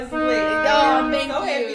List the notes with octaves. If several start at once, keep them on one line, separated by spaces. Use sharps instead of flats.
D#4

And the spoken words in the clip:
is lit. Y'all, I'm thank so happy